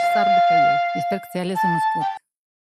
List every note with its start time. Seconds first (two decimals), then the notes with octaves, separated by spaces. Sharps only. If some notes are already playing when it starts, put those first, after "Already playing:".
Already playing: F5
1.55 A5
2.01 G5